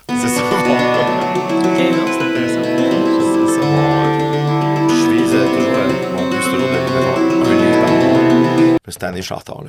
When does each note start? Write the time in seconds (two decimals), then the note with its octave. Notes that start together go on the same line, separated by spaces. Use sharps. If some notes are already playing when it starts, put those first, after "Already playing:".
0.09 B3
0.23 F#4
0.36 D4
0.51 F#4
0.65 B2
0.79 D4
0.94 A3
1.07 F#3
1.21 F#3
1.35 F#3
1.49 E4
1.64 F#3
1.78 C4
1.93 E4
2.07 B4
2.20 B4
2.35 B2
2.49 A3
2.63 E4
2.78 C4
2.91 G3
3.05 E4
3.20 G3
3.34 E4
3.48 A4
3.62 D3
3.77 D4
3.91 G4
4.04 D4
4.20 D4
4.33 D3
4.47 E4
4.61 G3
4.76 E4
4.89 B3
5.04 B3
5.18 G3
5.32 C3
5.46 C3
5.60 C4
5.74 C4
5.89 F#3
6.02 F#3
6.18 C4
6.31 F#4
6.45 C4
6.59 C3
6.74 F#4
6.87 C3
7.01 F#3
7.16 E4
7.30 F#3
7.44 B2
7.59 A3
7.73 E4
7.87 E3
8.00 C3
8.15 B3
8.30 B3
8.44 E3
8.58 E3